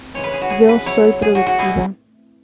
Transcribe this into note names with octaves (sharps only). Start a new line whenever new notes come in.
C#3 E3 G#3 C#4 C#5
B4
G#4
F#4
G#4
B4
F#3 E4 C#5
G#4
F#4
F#4
B2 B3 E4 G#4